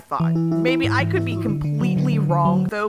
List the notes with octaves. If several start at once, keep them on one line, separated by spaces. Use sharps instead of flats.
E3
E4
E4
E4
G#2
E3
E4
E4
D3
D3
F#3
D3
D3
D3
F#3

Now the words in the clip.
thought. Maybe I could be hmm. completely wrong though,